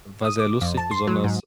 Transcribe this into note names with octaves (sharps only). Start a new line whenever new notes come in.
D#6
D6
F2
A5
C6
F#3
G#2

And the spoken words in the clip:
war sehr lustig, besonders